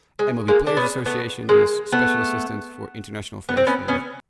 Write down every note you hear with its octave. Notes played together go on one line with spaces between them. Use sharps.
G#3
G#3 A#3
D4
B3 C#4
A3 B3
G#3 A#3
A3 B3
B3
C4
B3 C#4
B3 C#4